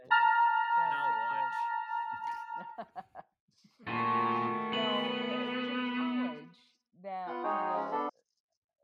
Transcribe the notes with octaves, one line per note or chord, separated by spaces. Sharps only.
A5 A#5 F6
A#2 D#3 A3 F#4 G#5 A5
B3 F#7
B3 F4 F#5
G#3 D#4 F#4 G#4 C#5 G5
G#3 C#4
B3 D4 A4